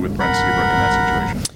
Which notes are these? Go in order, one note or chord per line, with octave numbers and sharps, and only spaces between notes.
A#4 F#5 B5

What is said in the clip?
with Brent Seabrook in that situation?